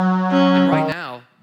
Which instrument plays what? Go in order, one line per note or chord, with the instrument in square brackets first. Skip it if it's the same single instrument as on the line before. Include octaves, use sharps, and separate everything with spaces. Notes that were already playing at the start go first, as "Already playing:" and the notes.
Already playing: [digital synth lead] F#3
[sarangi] C#4
[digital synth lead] D#3